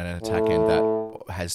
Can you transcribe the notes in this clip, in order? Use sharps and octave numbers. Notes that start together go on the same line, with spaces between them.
A2